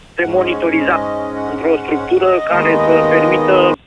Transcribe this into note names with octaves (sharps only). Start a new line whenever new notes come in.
G#2 G#3 C#4 F#5
D#5
C#5
C#5
D#5
F#5
F#5
D#5
D#2 D#3 G#3 B3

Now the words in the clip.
de monitorizat, într-o structură care să permită